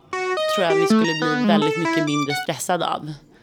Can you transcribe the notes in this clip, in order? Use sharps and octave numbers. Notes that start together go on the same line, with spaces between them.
F#4
D#5
G4
A3
A#5
B3
G#3
A4
E4
D6
F#5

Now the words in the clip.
tror jag vi skulle bli väldigt mycket mindre stressade av.